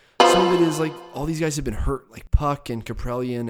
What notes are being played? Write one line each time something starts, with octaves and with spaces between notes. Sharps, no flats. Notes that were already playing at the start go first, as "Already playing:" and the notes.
F3 B4